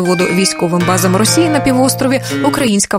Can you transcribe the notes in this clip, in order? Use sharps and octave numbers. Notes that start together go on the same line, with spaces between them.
G5
D#4
A#2
D#5
F3
C#3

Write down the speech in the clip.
воду військовим базам Росії на півострові українська